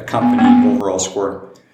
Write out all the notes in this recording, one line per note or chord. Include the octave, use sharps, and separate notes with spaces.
B3
A#3
B3